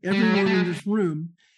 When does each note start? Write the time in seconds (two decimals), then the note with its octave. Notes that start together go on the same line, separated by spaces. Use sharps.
0.11 G3
0.22 F#3
0.34 G3
0.46 A3
0.53 G#3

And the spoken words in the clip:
Everyone in this room